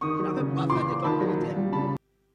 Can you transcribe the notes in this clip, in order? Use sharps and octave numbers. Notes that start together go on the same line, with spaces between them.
D#3 C#6 D#6
F#3
C#3
E3
A#2 C6 D6
F3
D#3 A5 B5
F#3
A#2
G3
C#3 A5 B5